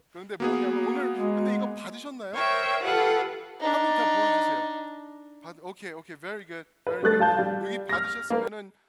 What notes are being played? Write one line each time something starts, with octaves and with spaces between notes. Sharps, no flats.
A#3 B3 F#4 G#4
G#3
A#4 C5 C#5 E5 G5
F4 G4 A4 B4 F#5
D4 D#4
B4
G3 A3 F#6 A6
G3 F4 A5 G6
G3
F6 A#6
A#3 A#4 B4